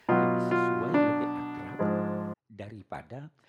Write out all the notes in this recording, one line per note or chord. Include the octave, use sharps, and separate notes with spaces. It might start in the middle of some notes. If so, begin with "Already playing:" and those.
B2 F#3 F4
F4
D4
G#2 F3 G#3